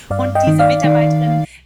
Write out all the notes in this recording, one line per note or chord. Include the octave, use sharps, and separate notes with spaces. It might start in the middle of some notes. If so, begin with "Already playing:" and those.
G2 D5 F5
D#5 G5
D#3
D5 F5
D#3